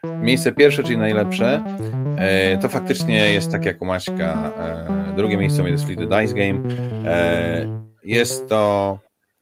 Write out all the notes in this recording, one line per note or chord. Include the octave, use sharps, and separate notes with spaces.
E3
D3
E3
F#3
F#3
G3
A3
G3
A2
C3
D3
F#3
G3
F#3
E3
E3
F#3
A3
G3
G3
F#3
D3
D3
A2
B2
C3
B2
B2
A2
B2
C3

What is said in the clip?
Miejsce pierwsze, czyli najlepsze, e, to faktycznie jest tak jak u Maćka. E, drugie miejsce jest Fleet the Dice Game. E, jest to